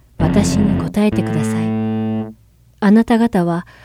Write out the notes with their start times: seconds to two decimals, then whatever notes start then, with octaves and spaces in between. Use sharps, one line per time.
0.20 F#1 F2
1.12 A2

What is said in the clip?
私に答えてください。あなた方は